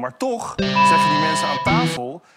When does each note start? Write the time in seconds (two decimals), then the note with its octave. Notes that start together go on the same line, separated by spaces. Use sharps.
0.59 G3 C5 E5
0.75 B5 E7
1.67 D#3 E3 B3 B4 C#7